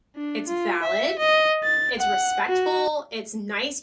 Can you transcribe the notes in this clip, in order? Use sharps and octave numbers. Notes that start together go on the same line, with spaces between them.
D4
F4
E5
D#5
A6
F#5
F#4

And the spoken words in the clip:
it's valid, it's respectful, it's nice.